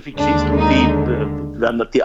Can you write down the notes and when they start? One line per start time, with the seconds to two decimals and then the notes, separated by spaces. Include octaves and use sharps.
0.17 D#2 D3 G#3 D4
0.55 D#4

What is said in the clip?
viele Geschichten, die, die